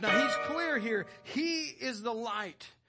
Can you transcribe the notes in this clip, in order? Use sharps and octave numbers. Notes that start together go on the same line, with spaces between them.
A#4 D5 D#5 F#5